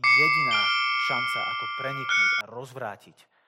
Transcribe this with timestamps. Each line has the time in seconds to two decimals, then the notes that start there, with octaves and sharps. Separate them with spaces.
0.04 D6 C7 C#7
0.51 F6 D7 G7
2.09 F6 F#6 C#7